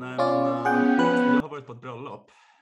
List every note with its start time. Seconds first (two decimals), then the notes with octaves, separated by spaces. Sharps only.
0.18 C#4 F4 D5
0.65 B3 C#4 G#4 F#5 G5
0.98 F3 B4 F#6